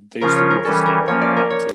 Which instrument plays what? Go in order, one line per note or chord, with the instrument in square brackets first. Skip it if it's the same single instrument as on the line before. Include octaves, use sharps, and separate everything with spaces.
[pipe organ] C#3 F3 C#4 F4 [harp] A#4
[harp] C#5
A#4
[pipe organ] E3 G3 C#4 [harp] A4
[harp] A#4
[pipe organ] F3 A#3 C#4 [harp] C#5
[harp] D5
A#4
C#5